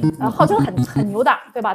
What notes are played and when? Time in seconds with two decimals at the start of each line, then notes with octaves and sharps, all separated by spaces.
0.03 D#3 D#4
0.40 D#3 D#4
0.59 C#3 C#4
0.77 B2 B3
0.96 C#3 C#4